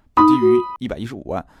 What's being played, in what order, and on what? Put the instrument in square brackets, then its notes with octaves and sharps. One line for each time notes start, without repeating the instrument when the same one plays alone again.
[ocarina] D#4 [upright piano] B5 D#6
[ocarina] F#4